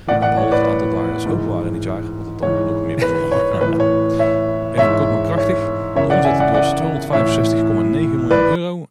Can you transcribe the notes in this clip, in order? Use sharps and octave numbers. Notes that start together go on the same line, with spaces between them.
A2 E3 D5 F#5
D5 F#5
C#5
B4 D5
G#2 E3
G#2 E3 C#5
B4
C#5
A2 E3 B4
C#5
C#5 E5
G#2 E3 C#5 E5
C#5
F#2 C#3 E3 C#5 E5
D5 F#5
E5 G#5
D5 F#5
D5 F#5
A2 E3 C#5 E5
E3 B4 D5